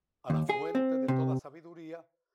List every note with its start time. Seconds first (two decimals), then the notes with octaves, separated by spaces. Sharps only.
0.30 D#2
0.50 G#4
0.75 C4
1.08 C3